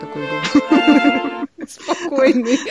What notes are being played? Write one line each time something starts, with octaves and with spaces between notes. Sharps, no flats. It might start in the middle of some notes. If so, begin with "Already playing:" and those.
Already playing: A3 D4 A4
C5
A#3 F4 A4 F5 A5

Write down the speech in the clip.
такой был. Спокойный.